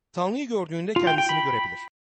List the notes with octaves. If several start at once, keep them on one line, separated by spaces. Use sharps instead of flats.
F4
G5
G5
B5